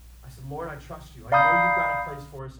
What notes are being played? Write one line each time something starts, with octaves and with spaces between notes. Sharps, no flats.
D5 F5 A#5 B5 D#6 G6